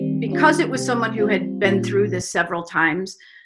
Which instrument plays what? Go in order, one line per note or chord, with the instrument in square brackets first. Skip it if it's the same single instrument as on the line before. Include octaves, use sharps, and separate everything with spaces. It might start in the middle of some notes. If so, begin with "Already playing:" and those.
Already playing: [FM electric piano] D#3 G3 C4
D#3 G3 C#4 F4
C3 G3 C4
G3 C4 F4
A#2 G3 C#4 F4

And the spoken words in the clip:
because it was someone who had been through this several times